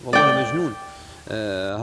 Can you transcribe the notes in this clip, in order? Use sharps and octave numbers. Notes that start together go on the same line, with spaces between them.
D5 G5